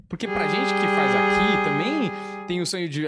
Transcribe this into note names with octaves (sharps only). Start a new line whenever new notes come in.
G3 G#4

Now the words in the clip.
Porque pra gente que faz aqui também tem o sonho de.